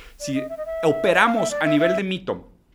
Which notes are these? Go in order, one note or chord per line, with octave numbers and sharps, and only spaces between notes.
D5
D#5
E5
D#5
E5
F5
E5
D5
E5
E5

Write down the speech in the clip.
Si operamos a nivel de mito